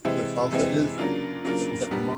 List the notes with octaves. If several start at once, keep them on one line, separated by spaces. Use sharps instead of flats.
C3 E3 G#3 C4 E4
C3 E3 G#3 C4 E4
C#3 F#3 A#3 D4 F4
C#3 F#3 A#3 D4 F4
A#2 G3 B3 D4